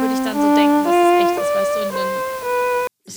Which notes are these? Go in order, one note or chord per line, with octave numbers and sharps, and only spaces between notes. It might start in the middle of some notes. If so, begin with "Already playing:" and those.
Already playing: C4
D4
F4
D5
C5
B4